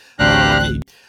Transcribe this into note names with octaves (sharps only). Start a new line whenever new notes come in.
A1 D2 C4 D4 G4 F5 A#5 F#6